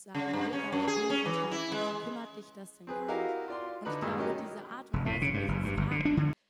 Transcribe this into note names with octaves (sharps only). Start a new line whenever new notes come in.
C#3
G2
C#4
F#2
G#4
C#4
E3
E4
G#3
C4 G#4 B4
E4 F#4 G4 A#4 D#5 F5
F4 D5 C6
D3 D#4 B4 B5
G2 A#2 D#3 G#3 D#5 E6
F#3 C#4 D#4 G4 A#4 D#5
F1
A2
C#3
G2
F#1
G2
G1
D3
D4
D3